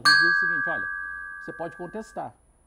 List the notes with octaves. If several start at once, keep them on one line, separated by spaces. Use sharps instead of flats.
D6 G6 G#6